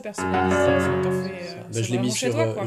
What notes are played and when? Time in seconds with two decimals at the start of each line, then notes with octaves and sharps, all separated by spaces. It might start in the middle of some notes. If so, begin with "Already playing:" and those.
0.18 F#2
0.34 F#2 F#5
0.51 F#2 D5
0.67 C#3 C#5
0.84 F#3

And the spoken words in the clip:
personnalise. Enfin, t'en fais. euh, Ça. Bah, c'est je l'ai mis sur, toi, euh, quoi.